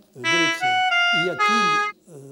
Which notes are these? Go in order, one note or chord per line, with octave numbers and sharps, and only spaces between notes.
E4
F#5
F5
G#4